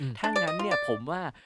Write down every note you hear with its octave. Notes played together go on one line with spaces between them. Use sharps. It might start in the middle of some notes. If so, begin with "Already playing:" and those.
D4
D5
D#5
F4
D5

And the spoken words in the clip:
ถ้างั้นเนี่ยผมว่า